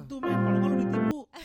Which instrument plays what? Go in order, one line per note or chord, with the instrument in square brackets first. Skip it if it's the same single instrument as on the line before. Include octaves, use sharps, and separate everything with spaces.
[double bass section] A#2 G3 C4 [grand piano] F4
[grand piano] A3